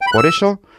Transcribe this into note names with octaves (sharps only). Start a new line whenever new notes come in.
G5
B5
F#6
E6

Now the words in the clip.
Por eso,